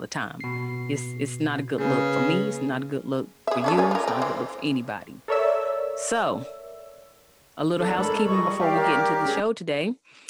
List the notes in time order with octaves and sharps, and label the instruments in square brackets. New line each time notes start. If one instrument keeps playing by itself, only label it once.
[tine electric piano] B2 C7
[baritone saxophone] C#3 [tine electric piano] A#3 B4
[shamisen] G#4 E5
C#4 D4 A4
A#4 C#5 G#5
F4 A#4
C4
E3 C5
[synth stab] A4 A#4 C#5 D5 E5 E6
[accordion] E2 D4 [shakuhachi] A4
[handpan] G#3 A#4 C#5 [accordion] A4 [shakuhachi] B5
[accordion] A#2 [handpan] G3 G#3 D#5 [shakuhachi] C#6
[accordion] G4 [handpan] D5 E5 F5 [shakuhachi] G5
[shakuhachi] A#4 [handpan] C#5
[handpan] C#4 [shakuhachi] G#4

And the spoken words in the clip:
the time. It's it's not a good look for me. It's not a good look for you. It's not a good look for anybody. So, a little housekeeping before we get into the show today.